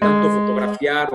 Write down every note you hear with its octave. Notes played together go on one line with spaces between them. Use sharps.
G#3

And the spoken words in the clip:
tanto fotografiar